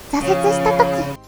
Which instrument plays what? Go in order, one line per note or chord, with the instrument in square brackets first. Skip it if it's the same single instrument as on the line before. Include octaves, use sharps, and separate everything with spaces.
[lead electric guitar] C#3 [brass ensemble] F3 C#5 F5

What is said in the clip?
挫折した時、